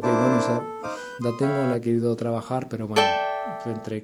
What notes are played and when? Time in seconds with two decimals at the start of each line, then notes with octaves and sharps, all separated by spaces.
0.03 A#3 D4 E4 C5 A5 D6
0.58 A4
0.83 D#4 C5 F5 D6 D#6
0.96 B4 G6
1.22 C6 D#6
1.42 C#5 E5 F5 G5 B5
2.96 A4 D5 E5 G5